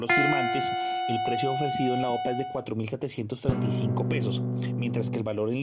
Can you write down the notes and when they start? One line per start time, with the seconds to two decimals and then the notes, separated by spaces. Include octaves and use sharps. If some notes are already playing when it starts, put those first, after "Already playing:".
0.10 F4 F#5
3.48 B2 G3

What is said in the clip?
los firmantes, el precio ofrecido en la OPA es de 4.735 pesos, mientras que el valor en